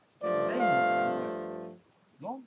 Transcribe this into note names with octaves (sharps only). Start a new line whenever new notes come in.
G2 F3 A3 D5
F5